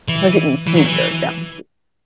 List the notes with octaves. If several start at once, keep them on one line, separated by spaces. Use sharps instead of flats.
E3
E3
F#3
E3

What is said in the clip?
会是一致的这样子，